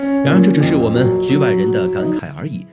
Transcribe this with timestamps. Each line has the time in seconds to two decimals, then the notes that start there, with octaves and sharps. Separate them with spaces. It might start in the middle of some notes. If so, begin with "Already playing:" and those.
Already playing: C#4
0.26 A#2
0.61 F2
0.95 F#3
1.29 F#3
1.64 F#3
1.98 D#4